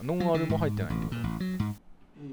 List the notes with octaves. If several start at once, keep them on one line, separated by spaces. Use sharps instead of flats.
F#3
D3
G#2
A1
A#2
A1
F#3
G#2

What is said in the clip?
ノンアルも入ってないってこと、うん。